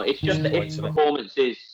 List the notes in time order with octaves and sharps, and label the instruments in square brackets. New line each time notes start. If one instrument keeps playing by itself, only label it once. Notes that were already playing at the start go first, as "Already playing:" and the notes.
[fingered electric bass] D#3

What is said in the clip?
It's just that if isn't it? performances